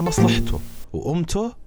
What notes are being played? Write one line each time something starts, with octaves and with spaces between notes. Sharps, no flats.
A4
A2 F3 A#3 G4